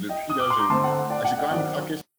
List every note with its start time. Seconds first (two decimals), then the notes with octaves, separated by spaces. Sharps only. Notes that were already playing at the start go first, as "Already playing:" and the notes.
0.09 D#5 G5
0.30 D#6
0.39 D6
0.50 C6
0.59 A#5 D6
0.70 D3 A3 C4 A5 C6
0.84 F#5 A5
1.10 D5 F#5
1.24 F#5 A5
1.38 D#5 G5
1.51 D#3 F#3 C4 D5 F#5